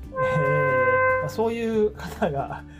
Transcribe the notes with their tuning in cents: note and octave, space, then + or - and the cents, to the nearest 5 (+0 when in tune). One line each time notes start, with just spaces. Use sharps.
C5 -25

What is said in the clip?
えーまあ、そういう方が